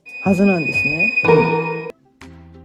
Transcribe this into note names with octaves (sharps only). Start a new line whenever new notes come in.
D#7
E3 A#4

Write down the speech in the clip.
はずなんですね。うん、